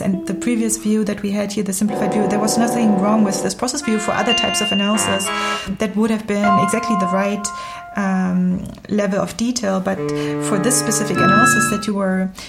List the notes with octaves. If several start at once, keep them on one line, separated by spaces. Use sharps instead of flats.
E4
D3 D#3 F3 F#3 B3 C4
F4
F7
G2 F3
G#3 E4 C#6
F5 C6
D3
G#4
G1 A#2 E6 G#6